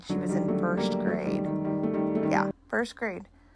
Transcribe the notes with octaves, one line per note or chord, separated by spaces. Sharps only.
D3 F#3
D#3 G3
F#3 A3
G3 A#3
F#3 A3
D#3 G3
D#3 G3
D#3 G3
A3
D#3 G3
A3
D#3 G3
G3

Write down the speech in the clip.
she was in first grade. Yeah, first grade.